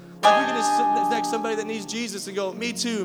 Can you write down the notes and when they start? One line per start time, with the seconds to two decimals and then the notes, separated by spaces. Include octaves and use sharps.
0.23 D4 G4 D#5 G#5